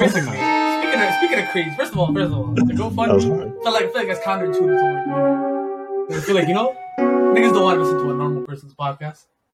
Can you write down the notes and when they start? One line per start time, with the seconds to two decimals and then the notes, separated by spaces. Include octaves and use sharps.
0.36 D#4 A4
0.84 G5
1.95 D#3
2.09 D4
2.29 A2
2.43 A#2
2.55 B3
2.71 G2
3.00 G4
3.58 A#4
4.09 E5
4.40 F#4
4.67 G5
5.05 C#4
5.35 G4
6.39 F#5
6.98 B3 C#4 F#4